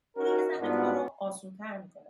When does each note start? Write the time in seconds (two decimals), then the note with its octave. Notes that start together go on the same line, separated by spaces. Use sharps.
0.16 C#4 D#4 F#4 A#4
0.60 G#2 G3 B3 D4 F4 F#4